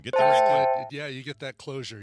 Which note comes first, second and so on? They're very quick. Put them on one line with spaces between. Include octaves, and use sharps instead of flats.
C5 A5 E5 G5